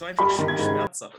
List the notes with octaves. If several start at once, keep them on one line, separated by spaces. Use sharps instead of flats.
G3 B5
D#3
G#6
G#2